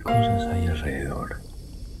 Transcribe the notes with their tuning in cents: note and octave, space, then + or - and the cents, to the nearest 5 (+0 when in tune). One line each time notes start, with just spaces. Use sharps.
A#3 +0 G4 -35 F5 +0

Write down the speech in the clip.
cosas hay alrededor?